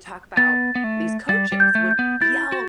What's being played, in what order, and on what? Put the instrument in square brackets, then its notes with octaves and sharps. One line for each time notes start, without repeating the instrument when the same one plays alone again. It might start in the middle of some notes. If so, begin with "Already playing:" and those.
[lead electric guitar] B3 [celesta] A6
[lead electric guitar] B3
A3
[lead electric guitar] G3 [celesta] A6
[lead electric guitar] G3
[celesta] G6
[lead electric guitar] A3
[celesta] G6
[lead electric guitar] B3
[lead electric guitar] E4 [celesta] A6
[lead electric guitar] F#4